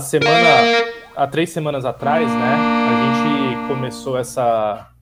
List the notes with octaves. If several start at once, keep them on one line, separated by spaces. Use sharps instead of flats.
A#4 F5
A#3 D4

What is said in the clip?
semana, há três semanas atrás, né, a gente começou essa,